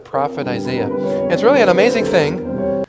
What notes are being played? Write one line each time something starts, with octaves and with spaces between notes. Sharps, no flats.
F2 A#4
D3 G3 B3
F2 B4
A#4
D3 G3 B3 B4
C#5
F2 C#5
D5
D3 G3 B3 A#4
B4
F2 B4
C5
D3 G3 B3 A4
A#4
E2 A#4
B2 G3 C4 C5
C#5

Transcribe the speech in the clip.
prophet Isaiah. And it's really an amazing thing